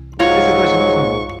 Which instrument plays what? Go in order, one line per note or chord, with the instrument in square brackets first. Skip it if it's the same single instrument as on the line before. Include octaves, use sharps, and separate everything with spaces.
[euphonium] G#2 [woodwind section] F#3 [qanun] F4 C#5 A#5 [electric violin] C#6